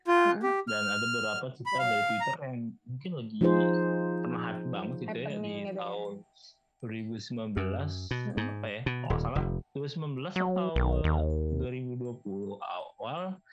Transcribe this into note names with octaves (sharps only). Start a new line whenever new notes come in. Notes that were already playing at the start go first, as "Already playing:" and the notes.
F4
G4
F6
B5
F5
A#5
F3 D#4 F4 G#4 C5
F#2
B2
G#2
B2
D#1
F1
F#3
B1
D#2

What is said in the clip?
Nah, hmm. Dan ada beberapa cerita yeah. dari Twitter yang mungkin lagi pernah hype banget itu ya di gitu ya. tahun ya. 2019 hmm. apa ya? Kalau nggak salah 2019 atau 2020 eh, awal